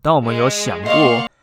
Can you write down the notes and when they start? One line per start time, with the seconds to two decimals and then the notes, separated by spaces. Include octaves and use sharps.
0.23 G#3
0.86 A#3 D5 D#5 F5 F#5 C6 C#6 D#6